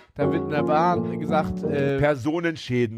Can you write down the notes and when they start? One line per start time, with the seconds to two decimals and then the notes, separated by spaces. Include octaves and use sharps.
0.21 F#2 D#3 G#3 C#4 F#4
0.56 F3 A#3 C#4 F4
0.92 A#2 F3 A3
1.28 D3 F#3 A3
1.63 G2 D#3 G3 A#3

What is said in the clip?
dann wird in der Bahn gesagt, äh, Personenschäden.